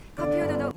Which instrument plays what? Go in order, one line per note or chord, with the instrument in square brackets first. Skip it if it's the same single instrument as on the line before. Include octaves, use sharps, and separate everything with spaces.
[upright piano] D3 D5
G1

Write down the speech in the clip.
커피와 도넛